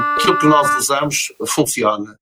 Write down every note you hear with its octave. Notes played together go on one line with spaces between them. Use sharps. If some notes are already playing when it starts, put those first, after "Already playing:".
Already playing: D4
D4